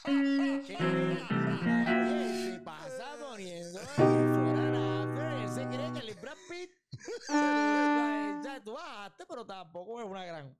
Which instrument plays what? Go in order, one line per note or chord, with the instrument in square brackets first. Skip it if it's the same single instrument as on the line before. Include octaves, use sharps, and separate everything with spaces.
[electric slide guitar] C#4
E3 F#3 C4
C3 E3 G3 A3
F3 A#3
A#3 F4 F#4 E5 G5
[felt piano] B2 D#4 G4
[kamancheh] D4